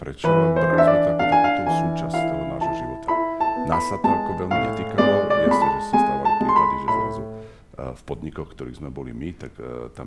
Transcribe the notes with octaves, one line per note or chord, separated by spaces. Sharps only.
E3 B4
C5
D4
E5
D5
D4 F5
G#5
F5
E3 G#5
E4 F5
E4 A5
E4 B5
A5
B3
B5
G#3 A5
A2 F5
G#3 D5
D5
G#3 B5
A5
G#3 G#5
A5
G#3
C6
B5
A2 B5